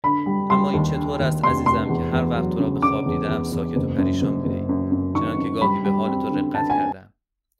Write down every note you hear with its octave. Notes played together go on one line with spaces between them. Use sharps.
D3 B5
G3
G3 C6
D#2
D3
D#2
F1 C6
F1 C6
E2
E2
F#3
C#3
C#3 D6
E2
E2
E2
F#1
F#2
F#1
F#1
F#2
F#2
D#3 C#6
F#2
G3 B5
G3
C4
D3
D3 A5
G#5